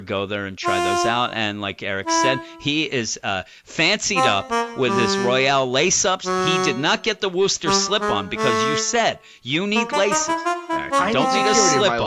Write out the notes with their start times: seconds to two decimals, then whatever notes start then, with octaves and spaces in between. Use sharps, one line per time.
0.65 F4
2.06 E4
4.16 C4
4.50 A#3
4.86 G3
6.26 F#3
7.66 G3
8.01 G#3
8.36 A3
9.75 A#3
9.93 D4
10.11 D#4
10.28 E4
10.45 F4
10.69 E4
10.92 C#4
11.16 C4